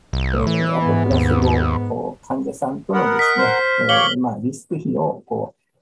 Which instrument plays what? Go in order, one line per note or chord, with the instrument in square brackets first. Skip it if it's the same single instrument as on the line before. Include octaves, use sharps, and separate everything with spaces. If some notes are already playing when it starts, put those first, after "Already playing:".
[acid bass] C2
E3
[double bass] G#2 B3
[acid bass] D#2
D#2
[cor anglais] B3 [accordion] A#4 F#5
[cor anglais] D#5 [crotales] F6 B6
[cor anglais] C5
[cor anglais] G4 [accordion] C#5 F5 C#6 [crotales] F#7 G7